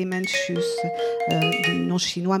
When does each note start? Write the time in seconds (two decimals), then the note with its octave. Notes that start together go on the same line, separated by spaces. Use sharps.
0.12 A#6
0.24 C#7
0.34 C#5 A#6 D#7
0.56 A#4
0.78 F5
0.99 A#4
1.20 F5
1.31 F7
1.42 G#4 D#7
1.52 C#7 F7
1.64 G#4 A#6 D#7